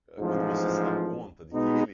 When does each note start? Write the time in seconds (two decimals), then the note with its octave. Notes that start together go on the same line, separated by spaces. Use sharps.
0.19 A1 G#2 F3
1.54 B2 G#3 B3 D#4